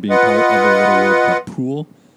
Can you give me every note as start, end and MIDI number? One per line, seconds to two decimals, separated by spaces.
0.09 1.37 65
0.09 1.37 71
0.09 1.37 75
0.09 1.37 78